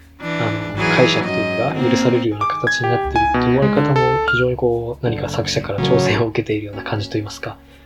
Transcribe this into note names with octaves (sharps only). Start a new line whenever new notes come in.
E3 D4
E3 F#3 G#4
F#2 D#5
A#3 C4
D6
G#6
G4
G#5
B2
G#3
D3
A4
F6
F#1 D3
A1 F#2 C#3 F#3